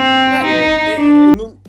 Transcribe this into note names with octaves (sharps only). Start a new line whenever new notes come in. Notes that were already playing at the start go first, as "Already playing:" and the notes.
Already playing: C4
D#4
D4